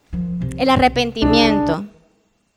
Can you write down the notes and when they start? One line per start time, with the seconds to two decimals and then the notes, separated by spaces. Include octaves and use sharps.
0.13 D#3 F3
0.40 C2 C3
1.22 C#2 C3 D4 G#4